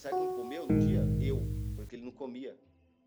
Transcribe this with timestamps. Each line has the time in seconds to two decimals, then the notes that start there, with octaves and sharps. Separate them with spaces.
0.12 F#4
0.69 A#1 G#2 D#3